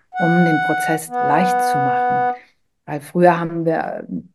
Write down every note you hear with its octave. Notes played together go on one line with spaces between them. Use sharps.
F#5
B3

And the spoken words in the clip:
um den Prozess leicht zu machen. Weil früher haben wir